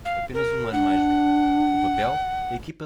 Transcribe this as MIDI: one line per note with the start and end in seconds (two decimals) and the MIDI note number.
0.05 0.25 77
0.34 0.72 70
0.72 1.92 62
0.72 2.55 78